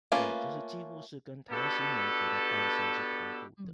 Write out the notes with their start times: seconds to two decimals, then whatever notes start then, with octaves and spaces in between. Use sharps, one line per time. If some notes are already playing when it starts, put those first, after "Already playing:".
0.12 A3 A#3 C#4 F4 B4
1.51 B2 B3 D4 G4 A4